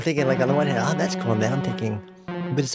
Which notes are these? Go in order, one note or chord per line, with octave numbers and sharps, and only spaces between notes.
F3
F#3
F3
F#3
F3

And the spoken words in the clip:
thinking, like, on the one hand, oh, that's cool. And then I'm thinking, but it's